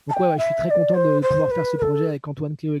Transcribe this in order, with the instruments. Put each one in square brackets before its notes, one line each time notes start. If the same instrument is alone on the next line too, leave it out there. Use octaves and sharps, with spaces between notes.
[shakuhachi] A5
G5
E5
E5
D5
C5
C5
B4
B4
A4